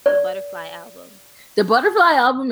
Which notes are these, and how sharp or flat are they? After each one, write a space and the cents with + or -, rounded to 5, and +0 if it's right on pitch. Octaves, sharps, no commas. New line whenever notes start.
D5 -35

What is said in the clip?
the Butterfly album. The Butterfly album